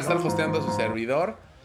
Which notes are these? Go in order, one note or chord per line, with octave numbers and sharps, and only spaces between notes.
E3 F4
G#2
G#2
G#2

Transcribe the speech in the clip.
estar hosteando su servidor.